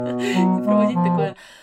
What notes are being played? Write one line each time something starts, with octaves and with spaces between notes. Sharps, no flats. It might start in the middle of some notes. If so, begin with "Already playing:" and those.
Already playing: B2
F#3
G#3
F3
D#3